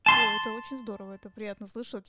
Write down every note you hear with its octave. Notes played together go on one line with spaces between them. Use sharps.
A5 C6